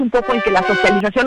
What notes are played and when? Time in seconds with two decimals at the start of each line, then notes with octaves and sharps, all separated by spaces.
0.21 G4 D5
0.60 F#4 C5 F#5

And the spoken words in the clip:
un poco en que la socialización